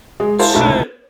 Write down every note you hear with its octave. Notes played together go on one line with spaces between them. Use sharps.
G#3 G#4
E4 C5 F5 A5 C6
B1 A2 A3 A5
C#2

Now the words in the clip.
Trzy